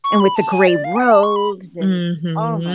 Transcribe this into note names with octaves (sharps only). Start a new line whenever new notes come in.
C#6
B5
A5
G#5
D5
F5
G#5
F#5
A5
C#6
B5